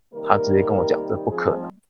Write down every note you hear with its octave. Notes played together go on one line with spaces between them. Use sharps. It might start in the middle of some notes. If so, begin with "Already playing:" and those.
C3 D#3 G3 A#3 A#4
G#2 F3 C4 G#4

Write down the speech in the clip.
他直接跟我讲这不可能。